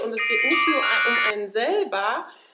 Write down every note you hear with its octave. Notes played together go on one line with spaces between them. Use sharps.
D#6 A#6 C7 D7 D#7
A#6 C#7 D7 F#7
D6 D#6
C#6 G#6 C7
D#6 F6 F#6
F#6 A6 A#6 C7 C#7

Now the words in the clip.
und es geht nicht nur um einen selber,